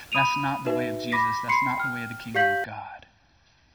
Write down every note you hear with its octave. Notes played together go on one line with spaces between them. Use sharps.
B5 D#6 D7 D#7 F7
D#4 F#4 B4 E5
B5 D6 A#6 B6
B5 C6 C7 C#7
G5 F6
G4 D5 F5 G6 B6 F#7